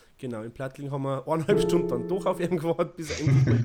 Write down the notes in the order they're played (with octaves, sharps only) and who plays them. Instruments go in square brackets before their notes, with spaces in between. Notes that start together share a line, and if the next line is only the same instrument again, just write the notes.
[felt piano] E3 F3 G#4 A4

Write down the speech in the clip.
genau, in Plattling haben wir eineinhalb Stunden dann doch auf ihn gewartet, bis er endlich